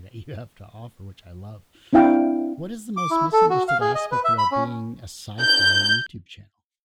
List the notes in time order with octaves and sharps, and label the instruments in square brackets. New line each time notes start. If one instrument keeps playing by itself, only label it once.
[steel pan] C4 D4 E4 F5 G5
[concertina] D6
E4
A4
F#4
F5
G#4
D#5
B4
E5
B5
C#4
[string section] G6